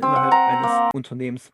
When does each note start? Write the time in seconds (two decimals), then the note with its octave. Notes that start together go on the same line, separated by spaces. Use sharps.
0.02 C4
0.16 F#5
0.31 A#5
0.63 A#3